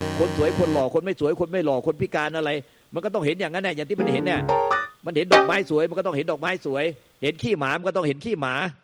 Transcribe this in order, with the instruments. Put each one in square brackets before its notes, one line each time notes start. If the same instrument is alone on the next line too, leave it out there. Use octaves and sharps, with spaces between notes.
[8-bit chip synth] F#2 D#3
[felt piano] G3 A#3 G#4
D3
C#2
G#4 A#4 C#5 G5 A5 A#5
D6 D#6 F#6 A6 A#6
[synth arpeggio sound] C#4 G4 D#5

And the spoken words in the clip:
คนสวยคนหล่อคนไม่สวยคนไม่หล่อคนพิการอะไรมันก็ต้องเห็นอย่างนั้นแหละอย่างที่มันเห็นเนี่ยมันเห็นดอกไม้สวย มันก็ต้องเห็นดอกไม้สวยเห็นขี้หมา มันก็ต้องเห็นขี้หมา